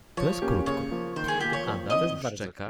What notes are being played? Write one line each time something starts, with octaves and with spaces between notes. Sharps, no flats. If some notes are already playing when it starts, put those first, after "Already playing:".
F3 C#5
A#3 C#4 G4
C#3 C#5
F3 A#3
D#3 C5
G#4
A#3 F4 G4
C#5
F3
C4 D#4 D#5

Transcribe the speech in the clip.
To jest krótko. Adam to jest już czeka.